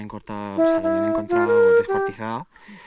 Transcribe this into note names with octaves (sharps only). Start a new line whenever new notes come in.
E4
E4
F4
A#4
G4